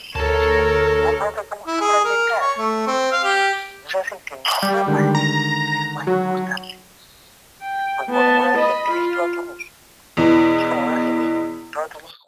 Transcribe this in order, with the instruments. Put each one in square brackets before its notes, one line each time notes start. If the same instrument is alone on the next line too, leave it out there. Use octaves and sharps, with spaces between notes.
[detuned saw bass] D2 [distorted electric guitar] A4 A5 [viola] A#4 C#5
[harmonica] E4
G#4
A#4
C#5
A3
C4
F5
G4
[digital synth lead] G3
[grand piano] D3 D#3 G#3
[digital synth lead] A#5
F#3
[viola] G5
B3 A5
D#5 B5
F4
[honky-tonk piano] E2 B2 E3